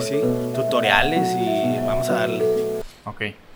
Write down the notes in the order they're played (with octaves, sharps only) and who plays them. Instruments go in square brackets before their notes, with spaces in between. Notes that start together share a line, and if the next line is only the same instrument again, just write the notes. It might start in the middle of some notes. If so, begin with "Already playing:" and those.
Already playing: [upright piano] A3 [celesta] C#5
[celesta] A4
[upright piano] B2 [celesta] B4
[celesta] E5
[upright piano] A3
[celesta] F#5
[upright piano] F#3 [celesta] F#5
[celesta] E5
[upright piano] B2
[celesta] E5
[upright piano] F#3 [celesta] B4
[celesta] A4
[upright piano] A3